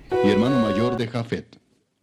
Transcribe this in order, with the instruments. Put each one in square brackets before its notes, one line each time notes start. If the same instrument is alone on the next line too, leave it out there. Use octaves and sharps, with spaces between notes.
[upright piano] F#4 [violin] B4
[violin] C#5